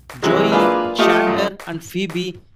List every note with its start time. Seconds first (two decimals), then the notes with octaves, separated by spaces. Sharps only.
0.22 C3 E3 F#3 G#3
0.52 A#3 D4 F4 G#4 B4 F5
0.99 A3 F4 G4 D#5
1.27 F#2